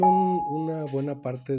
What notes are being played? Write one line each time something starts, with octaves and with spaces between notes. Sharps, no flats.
G#5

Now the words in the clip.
una buena parte